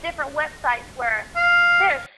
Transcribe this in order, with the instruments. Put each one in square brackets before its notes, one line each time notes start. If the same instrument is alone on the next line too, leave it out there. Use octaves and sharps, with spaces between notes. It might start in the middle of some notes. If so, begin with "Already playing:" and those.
[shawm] F5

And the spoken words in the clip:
different websites where there's